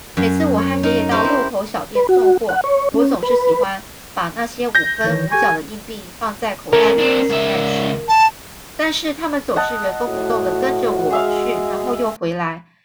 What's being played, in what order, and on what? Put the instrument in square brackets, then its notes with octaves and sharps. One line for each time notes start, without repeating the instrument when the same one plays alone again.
[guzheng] F#2
C#5
D#4 A#4
D#4 G4 A#4 C5
E4
[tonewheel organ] B4
F#4
F#5
C#5
C#4
B4
[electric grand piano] G6 A#6
[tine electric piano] D#3 E3 C#5
[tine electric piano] G4 A4 C#6 [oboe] G#5
[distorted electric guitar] A3 C#4 [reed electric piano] A#4
[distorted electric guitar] C4 D4
C#2 E5
[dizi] A5
[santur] D#5 F#5 A5
[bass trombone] A2 [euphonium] F#4
[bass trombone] G#3 [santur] G#4 E5 F5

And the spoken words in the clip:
每次我和爷爷到路口小店送货，我总是喜欢把那些五分五角的硬币放在口袋里一起带去，但是他们总是原封不动的跟着我去，然后又回来。